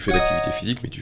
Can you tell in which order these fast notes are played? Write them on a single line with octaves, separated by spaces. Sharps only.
C#5 F#5 D#6 A#5 D#5